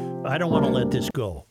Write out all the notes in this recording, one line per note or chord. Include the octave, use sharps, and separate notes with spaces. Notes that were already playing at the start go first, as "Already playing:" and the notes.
Already playing: C3 F3 C4 G4 C5
D2 C3 G3 A#3 D4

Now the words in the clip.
I don't want to let this go.